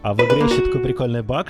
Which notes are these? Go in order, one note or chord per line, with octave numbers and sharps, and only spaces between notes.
B4
B4
A#3
F#4